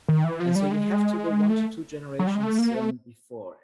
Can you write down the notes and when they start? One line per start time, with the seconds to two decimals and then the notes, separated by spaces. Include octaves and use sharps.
0.08 D#3
0.24 E3
0.40 F3
0.55 G3
0.71 G#3
1.49 A3
2.19 F#3
2.27 G3
2.35 G#3
2.43 A3
2.59 A#3
2.74 A3